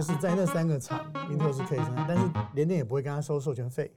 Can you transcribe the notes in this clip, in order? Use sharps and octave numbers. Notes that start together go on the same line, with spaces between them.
F#3
G#3
C#4
D#4
C#4
G#3
F#3
D#3
D#3
A#2
G#2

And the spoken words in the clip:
就是在那三个厂，Intel 是可以生产，但是联电也不会跟他收授权费。